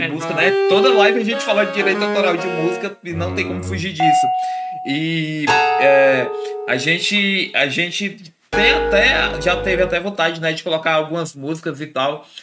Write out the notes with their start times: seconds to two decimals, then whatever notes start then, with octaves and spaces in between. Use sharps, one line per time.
0.20 E3
0.41 G4
1.31 C#4 D#4 C#5
1.78 F3 F#3 A#3 D4 G4
1.93 G#3
2.38 A#3 F4 F#4 A#4 C#5
3.13 F#2
4.00 F#5 F7
5.47 G#4 A4 F#5 A#5
8.53 G#1 D4 G#4 A#4 G#5
9.13 B4